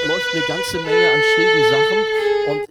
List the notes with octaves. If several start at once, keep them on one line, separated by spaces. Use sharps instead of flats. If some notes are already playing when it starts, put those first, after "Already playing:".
Already playing: B4
A4
G#4